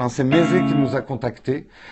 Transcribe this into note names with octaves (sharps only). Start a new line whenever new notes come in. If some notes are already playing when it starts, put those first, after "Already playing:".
C#3 A3 E4 F5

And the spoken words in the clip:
Hein. C'est Mézé qui nous a contactés